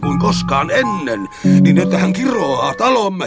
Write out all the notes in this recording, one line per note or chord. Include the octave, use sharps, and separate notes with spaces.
A1 C3 F3 G#5 D6 D#6
G#5 C6
C#3 F#3 C#4
B4 D5
B4 C#6 A6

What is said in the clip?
kuin koskaan ennen, niin että hän kiroaa talomme